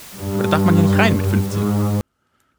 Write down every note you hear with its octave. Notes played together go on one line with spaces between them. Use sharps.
G2
G2
G#2